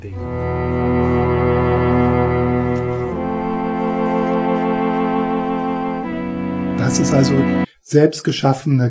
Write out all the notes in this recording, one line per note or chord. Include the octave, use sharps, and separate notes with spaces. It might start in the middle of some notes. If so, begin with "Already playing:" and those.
E2 B2 F#3 B3
F3 A3 C4
F#2 C#3 F#3 B3 E4